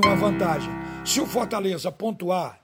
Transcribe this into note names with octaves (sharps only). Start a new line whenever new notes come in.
C2 E3 C6 C#7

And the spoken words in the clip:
uma vantagem. Se o Fortaleza pontuar,